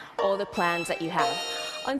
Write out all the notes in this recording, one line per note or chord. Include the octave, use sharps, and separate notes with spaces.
A#4 D5 D#5 B5 C#6
G#5 E6
G4
D3 F3 A#4 D#5 F5 F6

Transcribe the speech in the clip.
all the plans that you have. On